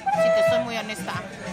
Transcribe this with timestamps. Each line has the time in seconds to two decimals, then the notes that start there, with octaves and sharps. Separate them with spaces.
0.06 G5
0.11 G#5
0.17 E5